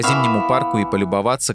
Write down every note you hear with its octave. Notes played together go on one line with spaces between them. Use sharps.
E3 B3 E5 F5 C#6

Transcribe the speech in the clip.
зимнему парку и полюбоваться,